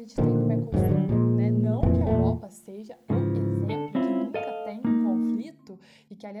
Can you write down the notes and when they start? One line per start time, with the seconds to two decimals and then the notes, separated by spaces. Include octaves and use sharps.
0.18 A#2 D3 D#3 F3
0.72 F1 G#2 D#3 F#3
0.89 D3 F#3 G3
1.09 A#2 F3 G#3
1.83 F1 F2 A#2 E3
2.07 E2 A#2 A3
3.10 G#2 C#3 E3 F3
3.68 D3 A4
3.95 C4 C#4 E4 F4
4.34 A4 D#5 F5
4.85 A#3 D#4